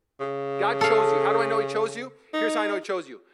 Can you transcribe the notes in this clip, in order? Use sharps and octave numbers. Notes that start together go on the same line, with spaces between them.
C#3
A4 F5
D#4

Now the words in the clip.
God chose you. How do I know He chose you? Here's how I know He chose you.